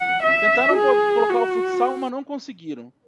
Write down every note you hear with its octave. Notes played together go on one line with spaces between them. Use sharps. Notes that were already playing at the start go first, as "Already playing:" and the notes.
Already playing: F#5
E5
G#4
F#4